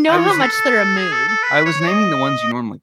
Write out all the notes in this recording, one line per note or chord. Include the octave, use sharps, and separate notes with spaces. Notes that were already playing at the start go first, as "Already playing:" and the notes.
D#5
C#5
B4
A4
A4
G#4
A4
A4
B4
C#5
C#5
D#5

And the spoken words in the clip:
know I how much they're a mood I was naming the ones you normally